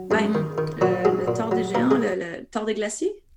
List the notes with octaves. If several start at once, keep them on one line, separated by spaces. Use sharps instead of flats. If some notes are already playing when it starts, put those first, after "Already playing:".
Already playing: F#3
F#2 G#3 G#4
D#3
D#3
A#2 F#3 F#4
F#3 G#3 G#4
A#2
F#3
B2 A#3 A#4
G#3 G#4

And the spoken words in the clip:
Ben, mhm. le tort des géants, le, le tort des glaciers.